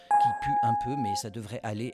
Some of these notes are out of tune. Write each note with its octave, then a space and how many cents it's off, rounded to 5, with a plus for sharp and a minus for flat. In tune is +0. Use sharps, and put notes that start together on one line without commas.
G#5 -10